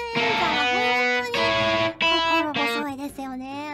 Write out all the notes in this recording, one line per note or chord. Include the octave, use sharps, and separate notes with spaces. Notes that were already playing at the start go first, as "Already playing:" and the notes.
A#3 A4
B3
E4 C#5
E4
A#3